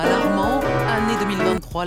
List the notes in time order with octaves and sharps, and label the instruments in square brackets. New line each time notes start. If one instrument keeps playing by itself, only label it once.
[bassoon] D#3 [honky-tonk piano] A#3 C4 A#4 [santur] D4 D#4 F#5
[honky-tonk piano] D4 [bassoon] D#4 [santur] C#5
[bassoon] D3 [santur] F#5
[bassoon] C#2 [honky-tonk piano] A2 C3 [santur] D5 F#5
[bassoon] G#4
[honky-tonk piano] F#3 A3 [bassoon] E4